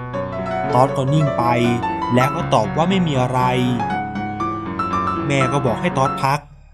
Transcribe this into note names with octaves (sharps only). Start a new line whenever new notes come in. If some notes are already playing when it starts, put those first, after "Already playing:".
Already playing: B2
F#2 C#5
E5
F#3
E5
F#5
C#3
A4
F#2 C#5
C#5
F#2
E5
D5
E3
E5
F#2 F#5
A5
E3
B5
C#3
E6
C#2
F#3
B2
C#2
F#3
C#3
G#5
G#2 F#5
G#2 F#5
E3 D6
F#2
E6
F#2 D6
E6
E3
C#2 E6
F#3
C#3
E6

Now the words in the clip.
ตอดก็นิ่งไปแล้วก็ตอบว่าไม่มีอะไรแม่ก็บอกให้ตอดพัก